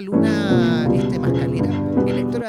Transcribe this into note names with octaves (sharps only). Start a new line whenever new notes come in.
G2 E3 A3 C#4
C2 A#2 F3 A#3
C#2 B2 G3
E1 E2 C#3 F3
G2 D3 G3
E2 B2 G3 B3